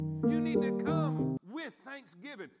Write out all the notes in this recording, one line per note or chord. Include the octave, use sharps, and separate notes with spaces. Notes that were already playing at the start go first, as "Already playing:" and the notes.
Already playing: F#2 D#3
A#3
G3 A#4
D#3
C3